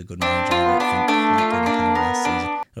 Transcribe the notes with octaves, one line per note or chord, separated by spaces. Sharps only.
C4 D4
F4
B3
D4
A3 D4
F4
A#3
D4
B3 A#4
D4